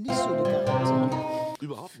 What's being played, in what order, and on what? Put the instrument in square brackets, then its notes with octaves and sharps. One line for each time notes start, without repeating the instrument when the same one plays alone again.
[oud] C4 F4
G3
C3 C4
D#4